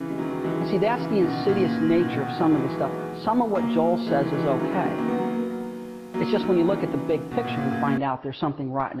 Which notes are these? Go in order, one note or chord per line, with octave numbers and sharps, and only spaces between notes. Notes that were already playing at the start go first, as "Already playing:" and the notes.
Already playing: C#3 E3
G#3
D#3 F#3
E3 G#3
C#3 E3
B2 D#3
A#2 C#3
B2 D#3
B2 D#3
D#3 F#3
E3 G#3
F#3 A#3
E3 G#3
D#3 F#3
E3 G#3
C#3 E3
D#3 F#3
D#3 F#3
D#3 F#3
A#3
B3
F#3 A#3
F#3 A#3
D#3 F#3
C#3 E3
B2
A#2
A#2 C#3
A#2 C#3